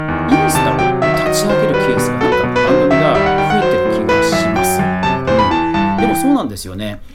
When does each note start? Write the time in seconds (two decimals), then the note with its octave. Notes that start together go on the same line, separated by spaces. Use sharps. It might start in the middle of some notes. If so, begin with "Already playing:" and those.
Already playing: D#3
0.08 E2
0.31 D#3 G5
0.55 C3 A5
0.79 F#3 G5
1.02 D#3 E5
1.14 E5
1.25 F#3 D#5
1.49 D#3 C5
1.73 G3 B4
1.97 B2
2.20 F#3 A4
2.32 B4
2.44 B2
2.56 B4
2.67 F#3 C5
2.91 D#3 E5
3.15 G3 E5
3.26 F#5
3.38 D#3 G5
3.50 F#5
3.62 F#3 C5
3.85 A2
4.09 E3 B4
4.32 F#2 E5
4.56 F#3 G5
4.79 F#2
5.03 C3 A5
5.27 E2 C5
5.39 B5
5.50 E3 A5
5.74 G2 A5
5.98 E3 G5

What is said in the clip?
インスタを立ち上げるケースがなんか番組が増えてる気がします。うん。でもそうなんですよね。